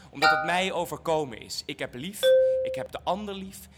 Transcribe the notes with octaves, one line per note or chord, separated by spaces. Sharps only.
D#5 G5 A#5 D#6 F6 F#6
C5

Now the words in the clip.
Omdat het mij overkomen is. Ik heb lief. Ik heb de ander lief.